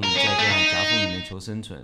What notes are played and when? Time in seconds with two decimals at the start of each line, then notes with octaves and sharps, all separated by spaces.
0.03 A#4
0.15 C#4
0.27 G#4
0.39 A3
0.50 D#4